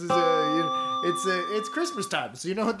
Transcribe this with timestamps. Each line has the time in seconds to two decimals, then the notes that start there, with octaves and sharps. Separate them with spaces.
0.10 C4 D6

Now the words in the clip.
is uh, you it's uh, it's Christmas time, so you know what